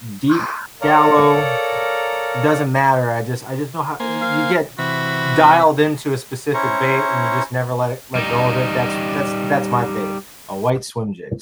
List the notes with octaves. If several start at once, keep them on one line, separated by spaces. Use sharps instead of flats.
A4 A#4 C#5 D5 F5 A#5
A#3 C5 G#5
F5
C3 E3 F#4 B5
C#4 E4 C5 A#5 C#6
G3 D#4